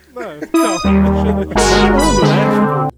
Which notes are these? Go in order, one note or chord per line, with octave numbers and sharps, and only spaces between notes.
E4 D#6
D#2 G3
G1 G#3 F#4 A#4
B4 B5
D3 G#3 C4